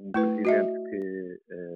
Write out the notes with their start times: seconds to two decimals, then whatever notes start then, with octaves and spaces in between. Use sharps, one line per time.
0.14 A3 E4 B4
0.45 F#4 D#5 E5